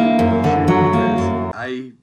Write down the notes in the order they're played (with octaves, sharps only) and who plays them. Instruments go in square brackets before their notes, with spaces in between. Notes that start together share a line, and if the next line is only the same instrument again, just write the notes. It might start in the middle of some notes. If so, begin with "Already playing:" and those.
Already playing: [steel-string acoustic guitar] A#3 [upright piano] E4
[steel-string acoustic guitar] F#2
D3
F#3
A#3
F#2